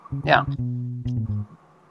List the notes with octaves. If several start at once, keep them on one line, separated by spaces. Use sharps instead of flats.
C#3
D3
C#3
C#3
B2
B2
A2
G#2